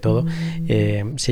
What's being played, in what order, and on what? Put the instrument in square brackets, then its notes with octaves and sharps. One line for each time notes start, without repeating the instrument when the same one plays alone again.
[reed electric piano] E3